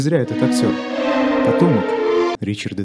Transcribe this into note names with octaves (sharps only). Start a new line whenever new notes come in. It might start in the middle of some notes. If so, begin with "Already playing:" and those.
B3 D#4
C#5
C4 D4 C5 D#5 E5 A5
A#4
A4 A#4
F4 C6 D6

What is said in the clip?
зря этот актер. Потомок Ричарда